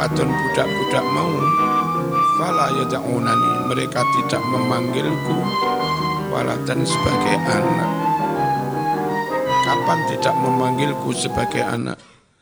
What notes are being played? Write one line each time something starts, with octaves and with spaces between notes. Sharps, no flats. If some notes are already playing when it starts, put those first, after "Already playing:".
Already playing: D#2
D#3 F#3 B3 D#4
G3 A#5
A#3 C#4
G3 B5
B3 D#4
G2 C6
D3 G3
D#3 D6
G#3 B3 D#4 F#4
E2
C#3 F3 A#3
G#2 D6
D#3 G3
E2 D#6
B2 G3 A#3 D#4
F#2
C#3 F3
C3 D#6
F3 A3 D4 F#4
F2
C3 D#3
C#3 C#6
F#3 A#3 D4 F#4
A2 C6
F#3 A3 C4 D#4
F3
A3 D4 G4
C#2 B5
B2 F#3 A#3
G3 C6
B3 D4 F#4 A#4
D#2 C6
D#3 F#3
G3
A#3 D#4
C#3
E3 G3
G2 C6
D3 G3 B3
E2 A#5
B2 G#3 C4 F4
E3 A#5
G#3 C#4
D#3 A5
G3 A#3 C#4 F4
C#2 G#5
B2 G3
D#3 G#5
G3 A#3 D4 F#4
G3 A#5
C4 D#4 G#4 C5
C2 B5
A#2 F3 A#3 D4
A#2 A#5
G3 C4 E4
E3 A5
G3 B3 E4 G4
C3
F3 G#3 C4
A#2
F#3 B3 E4
G3 G#5
A#3 D#4 G4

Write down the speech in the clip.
wadon budak-budak mau Fala yad'unani Mereka tidak memanggilku Walatan sebagai anak. Kapan tidak memanggilku sebagai anak